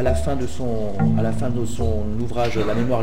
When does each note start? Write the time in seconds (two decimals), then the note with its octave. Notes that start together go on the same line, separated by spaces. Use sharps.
0.06 D2 E5
0.99 G#2 D#3 A3
1.81 D#2